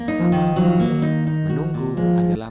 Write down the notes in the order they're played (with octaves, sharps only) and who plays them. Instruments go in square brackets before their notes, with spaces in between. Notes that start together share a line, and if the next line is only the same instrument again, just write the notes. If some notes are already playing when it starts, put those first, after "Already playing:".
Already playing: [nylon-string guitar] A#3
D#4
[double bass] F3
[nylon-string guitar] D#3
[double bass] F3 [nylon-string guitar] F#3
[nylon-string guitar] A#3
[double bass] D#3
[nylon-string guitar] D#4
D#4
F#4
A#2
[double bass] F3 [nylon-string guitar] G#3